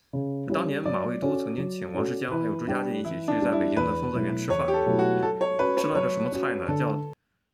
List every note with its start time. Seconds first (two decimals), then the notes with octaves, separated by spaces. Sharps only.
0.13 C#3
0.49 G3 C#4
0.85 F#3 D5
1.22 C#4 F#4 A4
1.58 F#3
1.94 C#4 F#4 A4
2.31 E3 B4
2.67 G3 D4 G4
3.04 E3 E4
3.28 D4
3.41 G3 D4 G4
3.52 E4
3.76 E2 B4
4.13 B2 F#3 A3 E4
4.49 E2 C#5
4.68 G4
4.74 A4
4.86 B2 F#3 A3 E4
4.99 F#4
5.23 F#3 A4
5.41 C#5
5.59 C#4 F#4 B4
5.77 C#5
5.95 F#3 C#5
6.32 C#4 F#4
6.68 D3 A4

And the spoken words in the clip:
当年马未都曾经请王世襄还有朱家进一起去在北京的丰泽园吃饭，吃到一个什么菜呢？叫